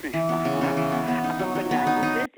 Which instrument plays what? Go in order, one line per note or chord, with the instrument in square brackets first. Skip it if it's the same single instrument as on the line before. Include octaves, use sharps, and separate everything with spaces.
[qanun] E3
B3
C#3
C#3
E3
B3
B3
D#4
F#3
F#3
B3
D#4
D#4